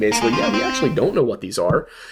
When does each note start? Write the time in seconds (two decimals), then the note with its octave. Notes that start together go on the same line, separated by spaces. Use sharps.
0.12 A#3
0.22 G#3
0.33 F3
0.43 A#3
0.54 C4